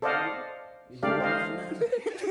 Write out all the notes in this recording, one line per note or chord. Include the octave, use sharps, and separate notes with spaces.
A4 C5 D5 D#5 F5 F#5
G#3 A3 D4 G4 D5 F5
C5 D#5 F5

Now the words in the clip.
Iya. Ibu lo ke mana